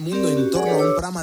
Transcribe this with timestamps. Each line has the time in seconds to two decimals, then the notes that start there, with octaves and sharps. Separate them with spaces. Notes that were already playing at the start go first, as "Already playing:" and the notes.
0.12 C4 G4 A#4 D5
0.36 C#4 F#4 G4
0.54 G#4 A#4 D5 F#5 G#5
0.66 D4 G4 A4 B4 C#5
0.79 C#5 D6 E6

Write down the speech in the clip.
mundo en torno a un programa